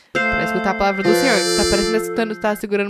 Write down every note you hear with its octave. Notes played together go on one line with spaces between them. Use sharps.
A3 C5 F5 E6 G6 C7
F3 B4 D5
A4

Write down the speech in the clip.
Pra escutar a palavra do Senhor, que você tá parecendo tá escutando, tá segurando